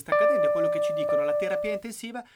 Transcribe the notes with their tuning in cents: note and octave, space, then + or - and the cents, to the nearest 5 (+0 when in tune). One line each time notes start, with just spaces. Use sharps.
D5 +10
D5 +10